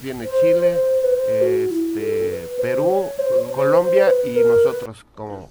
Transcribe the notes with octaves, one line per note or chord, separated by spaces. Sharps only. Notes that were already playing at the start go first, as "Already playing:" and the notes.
C5
C5
B4
C5
F#4
E4
A4
B4
C5
C#5
C5
C#5
C5
C5
C5
B4
A#4
B4